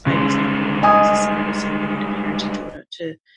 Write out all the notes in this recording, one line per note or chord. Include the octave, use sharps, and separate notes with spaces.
G2 C#3 G#3
D#5 G#5 D#6